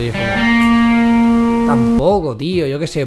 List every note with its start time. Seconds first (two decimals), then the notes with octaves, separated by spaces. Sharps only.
0.14 G3
0.37 A#3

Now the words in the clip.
Y es como... Tampoco, tío, yo qué sé.